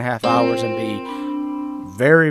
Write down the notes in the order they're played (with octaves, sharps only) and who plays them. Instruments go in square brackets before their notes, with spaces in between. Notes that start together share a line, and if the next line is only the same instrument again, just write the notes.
[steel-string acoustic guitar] C4 [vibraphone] F4 A#4
[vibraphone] D4 B5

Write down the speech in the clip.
a half hours and be very,